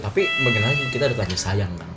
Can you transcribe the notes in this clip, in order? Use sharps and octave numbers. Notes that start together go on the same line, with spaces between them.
E5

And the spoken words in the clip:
Tapi bagaimana lagi kita ada tanya sayang kan.